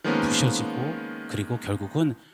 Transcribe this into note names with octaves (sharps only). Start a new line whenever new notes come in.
D#3 F3 G#3 A#3 B3 C#4